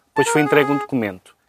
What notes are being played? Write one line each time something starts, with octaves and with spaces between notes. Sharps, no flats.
A5
A#4
F#5
G#4